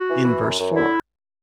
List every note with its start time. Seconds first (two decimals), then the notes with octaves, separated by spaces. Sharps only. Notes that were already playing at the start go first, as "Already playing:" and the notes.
Already playing: F#4
0.09 E3
0.25 E3
0.42 F#2
0.59 F#2
0.75 D3 E4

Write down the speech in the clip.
in verse 4.